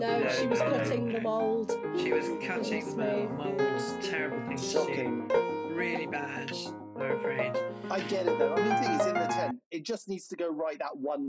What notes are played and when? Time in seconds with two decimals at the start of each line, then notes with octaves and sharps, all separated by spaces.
0.07 D#3 G#4
0.22 F2 C5
0.37 F2 C5
0.51 G#3 A#4
0.60 D#5
0.66 D#3 C#5
0.82 F2
0.96 F2
1.10 G#3
1.25 D#3
1.39 F2 G5
1.54 F2
1.69 G#3 A#4
1.83 D#3 G#4
1.98 F2
2.12 F2 A#4
2.27 G#3
2.42 C3
2.57 A#3
2.71 F2
2.86 G3
3.00 C3
3.14 A#3
3.30 F2
3.44 G3
3.59 C3 G#4
3.74 A#3
3.88 F2
4.03 G3
4.18 C3
4.32 A#3
4.47 F2
4.62 G3
4.76 F3 A#4
4.91 G#2
5.06 G#2
5.20 A#3
5.30 C5
5.34 F3 A#4
5.49 G#2
5.64 G#2
5.78 A#3
5.93 F3
6.08 G#2
6.22 G#2
6.37 A#3
6.51 F3
6.65 G#2
6.80 G#2
6.96 A#3 C5
7.10 G#3 A#4
7.24 G#3 A#4
7.39 A#2 D#5
7.54 A#2 C5
7.69 G#3
7.84 G#3
7.98 A#2
8.13 A#2
8.27 G#3 A#4
8.41 G#3 A#4
8.56 A#2 G#4
8.70 A#2 G5
8.85 G#3 G5
9.00 G#3 D#5
9.15 A#2 F5
9.29 A#2 G#5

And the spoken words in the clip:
No, no, she was no, cutting no. the mold. She was cutting the mould. molds. Terrible thing to. Shocking. Really bad, I'm afraid. I get it though. I mean, thing is, in the tent, it just needs to go right that one